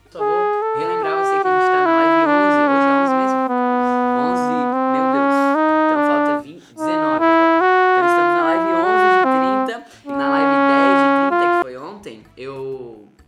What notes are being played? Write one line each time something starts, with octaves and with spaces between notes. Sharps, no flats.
G#4
A4
G4
F#4
E4
D4
C#4
C4
B3
C4
C#4
D#4
D4
D#4
E4
F#4
F4
E4
F#4
C4
C#4
F4